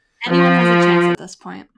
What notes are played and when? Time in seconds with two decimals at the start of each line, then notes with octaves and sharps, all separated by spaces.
0.28 F3